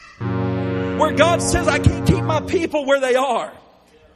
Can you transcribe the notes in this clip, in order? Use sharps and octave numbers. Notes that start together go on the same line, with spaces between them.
F#2 A#2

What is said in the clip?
where God says, I can't keep my people where they are.